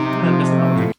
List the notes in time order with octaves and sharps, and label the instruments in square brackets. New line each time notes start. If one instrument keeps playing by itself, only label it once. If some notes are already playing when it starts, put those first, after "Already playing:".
Already playing: [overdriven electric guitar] C3 [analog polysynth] D#4
[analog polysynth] F3
A3
[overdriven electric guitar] A2